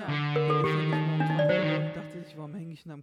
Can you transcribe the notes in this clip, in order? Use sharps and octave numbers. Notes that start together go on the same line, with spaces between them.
D3
A#4
A4
D#3 G4
D#4
D4
D#4
D5
F#3 C5
D#3